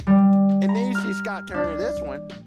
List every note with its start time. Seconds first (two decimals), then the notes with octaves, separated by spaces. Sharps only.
0.07 G3
0.69 A#5
0.95 F6
1.54 D4